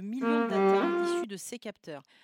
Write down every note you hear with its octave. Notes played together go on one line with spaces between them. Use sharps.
A#3
G3
F4